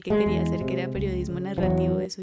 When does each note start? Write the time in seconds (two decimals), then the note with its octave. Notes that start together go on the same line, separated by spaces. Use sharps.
0.10 G#3
0.26 E2
0.61 C3
0.95 C#2
1.29 C#3
1.58 F3
1.63 E2 F#3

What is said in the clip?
que quería hacer, que era periodismo narrativo, eso